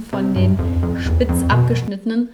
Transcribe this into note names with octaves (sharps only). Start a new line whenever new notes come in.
C3
G2
F2
F2
E2
F2
B2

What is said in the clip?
von den spitz abgeschnittenen